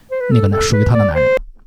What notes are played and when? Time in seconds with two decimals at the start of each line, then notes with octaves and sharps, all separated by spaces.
0.11 C5
0.20 B4
0.31 A4
0.52 A4
0.73 B4
0.94 D5
1.15 C5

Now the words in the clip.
那个男属于她的男人。